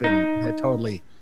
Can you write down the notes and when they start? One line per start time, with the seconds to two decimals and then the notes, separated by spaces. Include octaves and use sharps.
0.04 D#4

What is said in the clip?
and that totally,